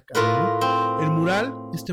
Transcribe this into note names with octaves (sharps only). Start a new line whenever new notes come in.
A2 F4 A#4 B4
C4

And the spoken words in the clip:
Kahlo, ¿no? El mural, este